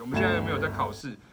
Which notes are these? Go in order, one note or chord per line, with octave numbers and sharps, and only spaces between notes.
G1 D2 G#6 E7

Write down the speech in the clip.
我们现在又没有在考试，